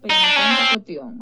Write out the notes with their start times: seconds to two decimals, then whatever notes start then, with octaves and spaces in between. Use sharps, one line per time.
0.10 D#4
0.23 D4
0.36 C#4
0.51 C4